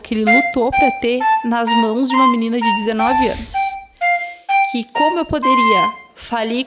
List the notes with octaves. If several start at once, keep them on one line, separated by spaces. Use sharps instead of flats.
F5
G5
A5
A#5
A#5
C6
A#5
G5
A5
G5
F5
G5
A#5
C6